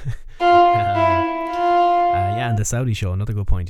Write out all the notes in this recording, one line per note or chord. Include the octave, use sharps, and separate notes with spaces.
F4
E4
F4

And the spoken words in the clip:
um, uh, yeah, and the Saudi show, another good point.